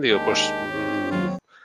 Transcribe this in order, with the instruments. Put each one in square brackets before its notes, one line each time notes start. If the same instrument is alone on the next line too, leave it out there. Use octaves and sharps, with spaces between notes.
[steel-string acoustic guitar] D#2 [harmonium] D#3 G#3 D4 [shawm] G4
[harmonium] C4 C#5
[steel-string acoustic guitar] D#2 F#3 G#3 [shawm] F4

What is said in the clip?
Digo, pues mm,